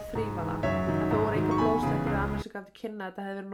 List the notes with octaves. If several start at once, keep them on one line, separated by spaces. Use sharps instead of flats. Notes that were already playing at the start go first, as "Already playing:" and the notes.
Already playing: D#5
G#2
E3
F#2 C#5 E5
D#3 F#3
G#2
D#3 F#3
C#6
E2 G#5 B5
C#3 E3
C#2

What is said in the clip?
að þrýfa það en þó voru enga blóðslettur eða annars sem gaf til kynna að þetta hefði verið